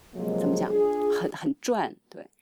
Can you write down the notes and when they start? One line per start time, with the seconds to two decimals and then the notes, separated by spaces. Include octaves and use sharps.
0.15 C3 F3 F#3 G#3 A#3
0.69 D4 F4 G#4